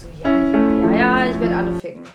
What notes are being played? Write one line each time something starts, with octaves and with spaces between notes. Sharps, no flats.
C#4 E4
A3 C#4
F3 A3
F3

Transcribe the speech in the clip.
So, ja, ja, ja, ja, ich werde alle ficken.